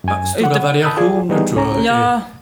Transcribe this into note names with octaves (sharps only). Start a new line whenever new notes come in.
F#2 G#5
F#5
A5 B5 D#6 E6 F#6 G6
F4 G#4 D5 G#5
E3 G3 B3 D#4 G#4
C#2 C#4 A#5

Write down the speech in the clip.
Stora variationer tror jag. Ja,